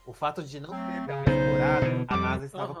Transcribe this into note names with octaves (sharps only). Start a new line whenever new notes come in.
F#3 A3 C4
C#3
B1 C#3 B3 D#4 C5
B2 D3 E3
F2 G3 D6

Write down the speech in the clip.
O fato de não ser tão explorado, a NASA estava uhum.